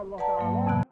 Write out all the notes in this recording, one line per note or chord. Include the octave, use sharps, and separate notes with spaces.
B4 D5 F#5 A5 A#5
G#2 F#3 A#3
F2 C3 E3 B3 F#6